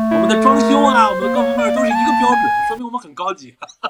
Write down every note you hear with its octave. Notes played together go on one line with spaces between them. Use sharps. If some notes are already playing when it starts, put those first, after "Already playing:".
Already playing: A3
E4
A4
A#4
C5
A#3 C5
D5
C#5
D5
D#5
G#5
A5
G#5